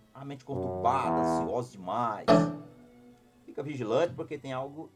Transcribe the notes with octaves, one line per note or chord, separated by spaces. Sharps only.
F#2
E2
D3 E3 C4 D4 C#5 D6